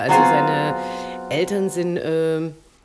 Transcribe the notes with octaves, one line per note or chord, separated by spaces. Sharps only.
F#3 B3 C4 F4 G#4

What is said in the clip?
Also seine Eltern sind äh,